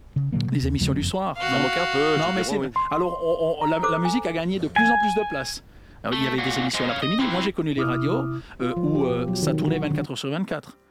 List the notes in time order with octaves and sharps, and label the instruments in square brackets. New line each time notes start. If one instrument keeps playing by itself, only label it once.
[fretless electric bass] C#3
A#2 D3 F#3 A#3
C3
D#2
D#2 C#3 F3 G#3
F#1 F2
[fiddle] F#4 F5
[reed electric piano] C6
A#5
[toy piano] A4 C5 D6
G#5
[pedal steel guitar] G#5
[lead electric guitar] A3
A#2 F#4
G#2 G#3
C#5 F5
D#5
C4 E4
[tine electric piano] C3 E4 D6 D#6 F6
[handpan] F4
F3
G4
B2
F#3
D#3
D#3
F#4
D3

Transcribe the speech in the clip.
les émissions du soir, Ça non, manque un peu. non, mais c'est. oui. Alors, on- on- la, la musique a gagné de plus en plus de place. Alors, il y avait des émissions l'après-midi. Moi, j'ai connu les radios euh, où euh, ça tournait 24 heures sur 24.